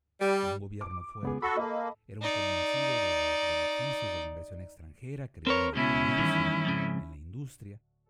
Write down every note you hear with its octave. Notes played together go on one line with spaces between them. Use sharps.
G3
D6
C#2 B3 G#4
F#4 A4 B5
A#3 A4 D#5
D#4 D5
C4 A#4 B4 C#5
C#2 B2 C#4 E4
E2 G2 D#3
F2 G#2 C#3